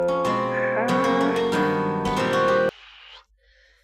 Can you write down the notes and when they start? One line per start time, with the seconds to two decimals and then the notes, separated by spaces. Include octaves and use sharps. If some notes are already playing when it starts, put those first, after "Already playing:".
Already playing: F2 F3
0.08 C#4
0.24 B2 G#3 C4
0.88 F#2 C#3 F#3 B3
1.04 A#3
1.21 A3
1.36 A#3
1.52 G2 D#3 F#3 B3
2.05 B3
2.16 A#2 G3 C4
2.33 F#4
2.48 G4